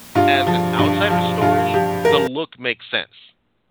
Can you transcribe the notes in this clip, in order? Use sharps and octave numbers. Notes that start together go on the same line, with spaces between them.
G2 F4
F3
G2
F3
G2 F4
F3 G4
A#4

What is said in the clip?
as an outsider story, the look makes sense